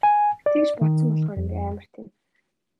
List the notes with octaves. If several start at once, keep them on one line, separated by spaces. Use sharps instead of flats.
G#5
D5
D#3
F2